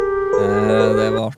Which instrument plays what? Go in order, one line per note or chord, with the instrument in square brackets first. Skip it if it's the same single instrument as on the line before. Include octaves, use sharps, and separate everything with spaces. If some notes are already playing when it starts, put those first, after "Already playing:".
Already playing: [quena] G4 [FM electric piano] G#4 A#4
[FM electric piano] A4 B4
C#5
A#4 C5